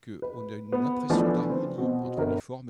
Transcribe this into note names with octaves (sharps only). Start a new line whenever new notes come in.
B4
B3
E3 F3 A3 B3 D4
C4
B2 C4 F#4
G1 A#4